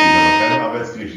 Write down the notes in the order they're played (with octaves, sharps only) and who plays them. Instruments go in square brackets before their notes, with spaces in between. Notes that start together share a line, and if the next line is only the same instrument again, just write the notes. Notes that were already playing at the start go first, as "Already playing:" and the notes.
Already playing: [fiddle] D#4